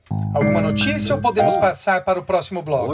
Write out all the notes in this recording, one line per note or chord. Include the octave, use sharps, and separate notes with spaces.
G#1
B1 G#2 D5 C7
G6
D#5 F5 G5